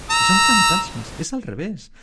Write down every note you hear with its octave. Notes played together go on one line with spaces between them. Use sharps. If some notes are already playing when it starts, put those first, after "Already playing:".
A#5 E6